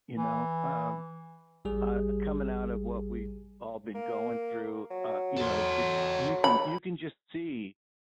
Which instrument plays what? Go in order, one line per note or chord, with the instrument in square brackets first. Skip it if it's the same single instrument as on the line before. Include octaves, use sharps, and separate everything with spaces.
[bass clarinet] E3
[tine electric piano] A1 G3 G#4
[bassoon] A#3
F#3
[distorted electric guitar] A4 C5
[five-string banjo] B5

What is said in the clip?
You know, um, uh, coming out of what we've all been going through, uh, you know, it you can you can just see